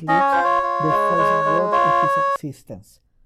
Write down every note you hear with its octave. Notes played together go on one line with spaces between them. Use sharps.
C#4 D#5
C#5
F4 C5
C#5
F4
G#3
G#3
G#3
F4 C#5